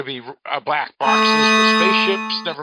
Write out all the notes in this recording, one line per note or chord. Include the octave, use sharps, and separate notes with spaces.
A3 D#6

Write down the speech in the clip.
to be uh, black boxes for spaceships. Never